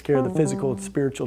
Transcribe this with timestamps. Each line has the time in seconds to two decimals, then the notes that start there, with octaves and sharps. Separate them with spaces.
0.15 C4
0.25 F#3
0.35 D#3
0.45 G3